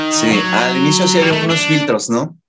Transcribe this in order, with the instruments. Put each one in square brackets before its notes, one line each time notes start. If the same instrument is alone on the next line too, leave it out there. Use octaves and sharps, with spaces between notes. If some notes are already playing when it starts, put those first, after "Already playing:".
Already playing: [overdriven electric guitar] D#3
F#3
G3
A3
D4